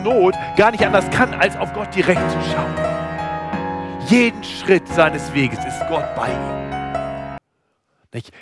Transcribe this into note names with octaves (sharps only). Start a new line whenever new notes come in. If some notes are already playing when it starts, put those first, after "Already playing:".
Already playing: E2 C#3 F#3 F#5
E5
G#5
G#5
D#2 C#3 F#3 F#5
E2 D#3 F#3 E5
D#5
D#5
E5
G#5
F#2 E3 G#5
D#2 C#3 E3 G#5
F#5
F#5
E5
D#5
E5
C#2 C#3 F#3 D#5
D#5
F#5
E5